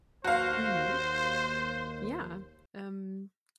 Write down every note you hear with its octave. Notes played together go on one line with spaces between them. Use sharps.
D#2 F#4 C5 F5